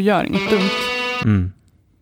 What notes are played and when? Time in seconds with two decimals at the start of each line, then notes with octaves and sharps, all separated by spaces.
0.35 G3
0.48 A3
0.60 B3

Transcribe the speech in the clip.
gör inget dumt. Mm.